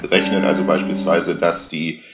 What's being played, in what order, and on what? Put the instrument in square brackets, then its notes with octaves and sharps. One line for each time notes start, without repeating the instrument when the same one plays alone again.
[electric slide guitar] G3 C#4 D4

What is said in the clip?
gerechnet. Also beispielsweise, dass die